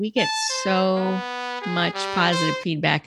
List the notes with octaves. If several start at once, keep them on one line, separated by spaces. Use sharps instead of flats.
A5
C5
B3
G#4
G3
C5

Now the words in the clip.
we get so much positive feedback